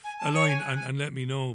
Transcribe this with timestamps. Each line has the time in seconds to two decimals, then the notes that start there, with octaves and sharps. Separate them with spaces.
0.03 G#5
0.18 A5
0.33 C#5
0.48 G#5
0.59 F#6
0.75 G#5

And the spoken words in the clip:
a line and, and let me know.